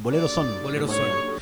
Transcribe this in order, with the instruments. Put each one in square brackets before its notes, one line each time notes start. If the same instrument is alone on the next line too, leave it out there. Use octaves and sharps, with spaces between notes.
[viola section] D3 F#3 A#3 D#4 G4 [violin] D5
[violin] C#5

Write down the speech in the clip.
Boleros son. Boleros son.